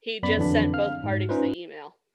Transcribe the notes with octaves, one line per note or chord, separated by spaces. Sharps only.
F#2 B3 D5 B5
F2 D3 E3 F#3 D4
F5 F6
G#2
C#4 D#4 F4 B4 C5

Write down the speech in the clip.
he just sent both parties the email.